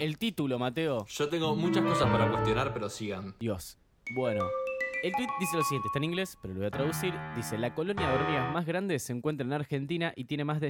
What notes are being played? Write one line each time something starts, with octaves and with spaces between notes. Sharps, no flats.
C3 G#3
F#3 E4
B4 C5 D5 D#5
A2 G#3 D4 A4 A#4 D5 A#5
G1 A2 A4
C#7
C5
D6
E7
B6
D7
G#5
C#6
D#7
C#6
D#2
E2